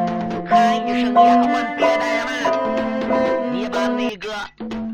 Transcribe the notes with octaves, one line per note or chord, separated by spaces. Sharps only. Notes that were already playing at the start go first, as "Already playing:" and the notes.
Already playing: F3 C5 F5 C6
A3 C5 F5 C6
B3
B3 C5 F5 C6
D4
D4 A4 C5 E5 B5
C4 A4 C5 E5 B5
C4 A4 C5 E5 B5
B3
B3 A4 C5 E5 B5